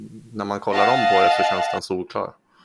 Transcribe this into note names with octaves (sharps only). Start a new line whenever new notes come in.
D#5 F5 F#5 A5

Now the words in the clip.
när man kollar om på det så känns den solklar.